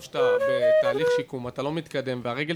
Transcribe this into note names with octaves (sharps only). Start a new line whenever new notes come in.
B4
C#5
D#5
C#5
G#4
B4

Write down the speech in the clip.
שאתה בתהליך שיקום, אתה לא מתקדם, והרגל